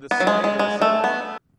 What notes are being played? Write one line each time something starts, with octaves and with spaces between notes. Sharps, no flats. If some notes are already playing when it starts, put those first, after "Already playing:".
B3
F#3
G#3
G#3
G#3
A3
B3